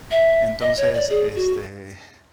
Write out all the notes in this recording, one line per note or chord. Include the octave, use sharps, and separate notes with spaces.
E5
D#5
C#5
D5
G#4
F#4